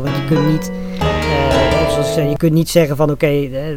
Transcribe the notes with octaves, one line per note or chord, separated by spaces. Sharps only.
C#3 F#3 C#4 E4
F#3 A#3 B4
D#2 G#4 D#5 A5
A#4
A#1 C4 E4 A4 A#4 C#5 E5
D#3 D5